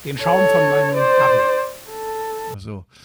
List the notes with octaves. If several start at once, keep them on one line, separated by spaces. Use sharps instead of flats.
A4 C#5
C5 D5
A4